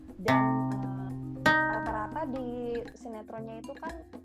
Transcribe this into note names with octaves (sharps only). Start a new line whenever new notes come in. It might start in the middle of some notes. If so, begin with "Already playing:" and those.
C3
D#4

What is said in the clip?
dan eh, rata-rata di sinetronnya itu kan